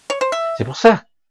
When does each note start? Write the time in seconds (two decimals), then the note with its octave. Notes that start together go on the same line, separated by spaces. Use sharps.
0.10 C#5
0.21 C5
0.32 E5